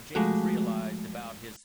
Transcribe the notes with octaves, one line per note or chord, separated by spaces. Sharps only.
F3 G#3 A3 F#4